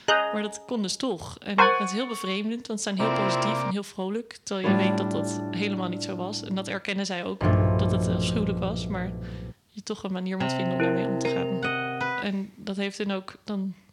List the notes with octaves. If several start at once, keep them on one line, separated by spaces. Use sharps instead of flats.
G#4 D#5 A#5 F#6 G6
A#4 C5 F#5 G#5 C#6 A6
C3 F3 A#3 C4 E4 D5
A2 G3 D4 F4 B4 C#5
B1 G2 A#2 F3 A3
C3
E4 A#4
A#4 A#5
D#5 F#5
B4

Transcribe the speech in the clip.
Maar dat kon dus toch. En het is heel bevreemdend, want ze zijn heel positief en heel vrolijk. Terwijl je weet dat dat helemaal niet zo was. En dat erkennen zij ook, dat het afschuwelijk was. Maar je toch een manier moet vinden om daarmee om te gaan. En dat heeft hen ook dan